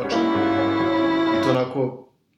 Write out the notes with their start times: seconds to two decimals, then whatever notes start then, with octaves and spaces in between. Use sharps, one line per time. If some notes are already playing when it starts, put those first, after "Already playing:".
Already playing: G#2 G3 C#4
0.12 A#3 E4
0.35 G#2
0.57 C#4
0.80 G#1
1.03 C#4
1.25 G2